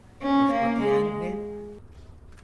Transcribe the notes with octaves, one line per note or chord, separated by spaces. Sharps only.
C#4
A#3
G#3